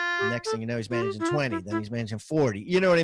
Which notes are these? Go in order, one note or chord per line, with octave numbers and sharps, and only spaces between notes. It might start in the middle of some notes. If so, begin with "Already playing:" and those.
Already playing: F4
G4
A4
F4
G4
E4
F4
E4
E4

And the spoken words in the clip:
next thing you know he's managing 20 then he's managing 40 you know what i